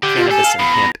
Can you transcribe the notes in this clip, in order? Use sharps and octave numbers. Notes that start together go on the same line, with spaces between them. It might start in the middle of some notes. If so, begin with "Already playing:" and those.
D3 G4
F4
A4 G#5
F5
E2 B5
A#5